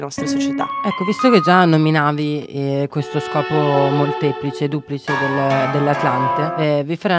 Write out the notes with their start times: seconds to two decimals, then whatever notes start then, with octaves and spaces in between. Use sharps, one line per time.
0.18 C#4
0.61 C#6
0.91 C6
1.19 D#6
3.01 F#4 A4
5.08 G2 G3 C#5 A5 A#5 C#6
5.50 C#3 A3 G#4 C5 D#5 E5 G5
5.93 F3 G3 C4 E4 C#5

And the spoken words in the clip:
nostre società. Ecco, visto che già nominavi eh, questo scopo molteplice, duplice del, dell'Atlante, eh, vi farei